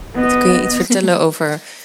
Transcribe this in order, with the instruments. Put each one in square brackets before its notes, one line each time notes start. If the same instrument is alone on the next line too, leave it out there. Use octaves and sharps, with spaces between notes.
[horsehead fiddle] B3 D#5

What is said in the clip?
Kun je iets vertellen over